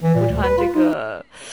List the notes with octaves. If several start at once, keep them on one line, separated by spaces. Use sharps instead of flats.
E3
A#2
D2
B4
F4
D#4